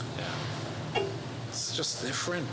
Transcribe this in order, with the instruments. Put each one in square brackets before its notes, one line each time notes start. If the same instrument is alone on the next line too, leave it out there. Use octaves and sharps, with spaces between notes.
[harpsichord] E4 F4 G4 G#4 A#4 F#5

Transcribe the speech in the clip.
Yeah. It's just different.